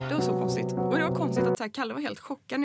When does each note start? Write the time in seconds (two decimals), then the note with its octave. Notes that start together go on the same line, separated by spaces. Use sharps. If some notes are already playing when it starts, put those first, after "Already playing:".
Already playing: C3
0.18 F#3 B3
0.48 C3
0.77 F#3 B3
1.07 C3
1.36 F#3 B3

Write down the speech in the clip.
Det var så konstigt. Och det var konstigt att så här, Kalle var helt chockad.